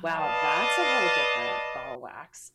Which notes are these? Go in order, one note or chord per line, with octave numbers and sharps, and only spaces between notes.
B4 D5 D#5 F5 A5